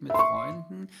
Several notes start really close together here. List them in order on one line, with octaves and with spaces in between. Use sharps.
E5 C6 C#6